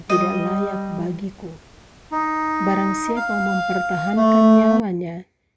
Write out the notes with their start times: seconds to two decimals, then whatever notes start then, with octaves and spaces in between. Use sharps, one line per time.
0.10 G3 D#5
2.12 D#4
3.16 F5
4.16 A3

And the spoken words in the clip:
tidak layak bagiku. Barang siapa mempertahankan nyawanya,